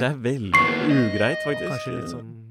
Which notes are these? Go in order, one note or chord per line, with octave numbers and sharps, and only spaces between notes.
D#2 B3 C#6 C7
D#5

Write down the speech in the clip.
Det er veldig ugreit, Og faktisk. kanskje litt sånn